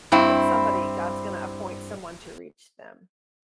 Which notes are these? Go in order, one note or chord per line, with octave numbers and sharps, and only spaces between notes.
G2 C4 E4